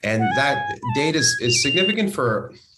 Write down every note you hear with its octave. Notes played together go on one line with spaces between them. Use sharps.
F#5
G#5
B5
A5
G#6
F7
D7
F7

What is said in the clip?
And that date is, is significant for